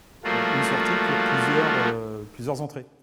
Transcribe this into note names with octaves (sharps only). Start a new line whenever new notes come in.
F3 G3 A3 A#3 F4 F#4